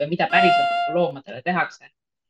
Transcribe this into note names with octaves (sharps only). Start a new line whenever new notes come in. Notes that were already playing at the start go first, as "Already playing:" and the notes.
F5